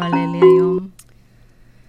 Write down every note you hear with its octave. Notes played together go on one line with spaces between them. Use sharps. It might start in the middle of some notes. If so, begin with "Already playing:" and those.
C6
C#4 A#5
F#4 C6